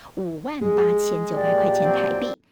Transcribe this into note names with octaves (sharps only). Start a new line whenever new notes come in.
G#3 G#4
A#2 D4 G4 D5
F#3 C4